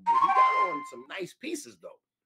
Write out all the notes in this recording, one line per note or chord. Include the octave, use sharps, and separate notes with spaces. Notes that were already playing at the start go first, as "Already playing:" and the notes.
A#5
C6
C#6
G5
C6